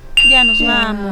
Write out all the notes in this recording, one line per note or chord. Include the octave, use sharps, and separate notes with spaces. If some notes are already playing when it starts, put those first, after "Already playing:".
F7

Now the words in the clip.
Ya nos Ya. vamos.